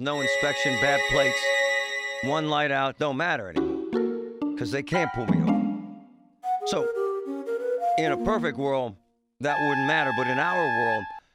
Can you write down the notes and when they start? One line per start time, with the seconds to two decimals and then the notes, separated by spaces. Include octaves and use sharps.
0.13 G#4 C#5 A#6 B6
3.56 C#4 E4 F#4 G4
3.93 A#3 F#4 A4 A#4
4.42 D4
4.92 F#5 G5 B5 F6 A#6 B6
5.28 E3 F#3 G#3 A3 B3 C#4
5.47 G#3 B3 C#4 D4 F5
6.44 F#5
6.61 G#4
6.77 A#4
6.95 G4
7.26 C#4
7.46 A#4
7.60 B4
7.80 F5
8.06 F4
8.19 A#3
9.48 G#5 A5